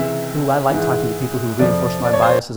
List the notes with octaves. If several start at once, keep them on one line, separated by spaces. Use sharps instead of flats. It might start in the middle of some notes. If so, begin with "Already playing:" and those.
Already playing: C#2 C3 E3 E5
G#2 E3
F2 C3 F3 D5
D5
C#5
C5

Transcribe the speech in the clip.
Ooh, I like talking to people who reinforce my biases.